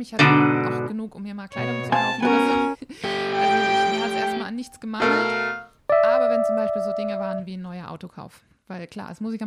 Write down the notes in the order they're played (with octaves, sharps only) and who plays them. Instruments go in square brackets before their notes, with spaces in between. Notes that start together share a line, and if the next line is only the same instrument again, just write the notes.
[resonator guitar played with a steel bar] G#2 B2 D3
[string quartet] B2 C#5
[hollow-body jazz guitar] C4 F5 G#5 [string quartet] A5
[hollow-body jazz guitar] B3 F#4 [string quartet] C#4 A#4 G#5
[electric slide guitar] A3 G4
[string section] G5
[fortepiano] B2 A3 A#4 [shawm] F5
[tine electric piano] D5 E5